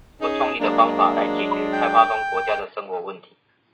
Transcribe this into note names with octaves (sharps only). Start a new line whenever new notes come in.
C#4 D#4 G#4
F#3 G#3 A#3 D4
G5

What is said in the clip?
或创意的方法来解决开发中国家的生活问题，